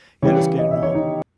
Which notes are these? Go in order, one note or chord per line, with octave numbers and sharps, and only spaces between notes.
C#3 E3 G3 C#5
D#5
E5
C#5
D#4